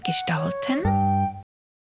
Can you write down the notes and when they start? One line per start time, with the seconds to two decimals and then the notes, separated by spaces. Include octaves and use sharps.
0.04 F#5
0.35 C#5
0.85 G2 G5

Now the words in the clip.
gestalten?